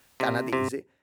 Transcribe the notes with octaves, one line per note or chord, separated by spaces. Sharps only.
C3
C3